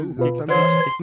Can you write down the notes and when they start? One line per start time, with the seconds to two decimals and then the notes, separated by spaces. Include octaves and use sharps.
0.17 B2 F4 B4
0.51 E3 C5 C#5 C6